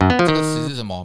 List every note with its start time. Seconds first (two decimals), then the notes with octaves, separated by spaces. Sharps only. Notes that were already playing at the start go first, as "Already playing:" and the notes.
0.01 F#2
0.10 B3
0.19 F3
0.28 D#3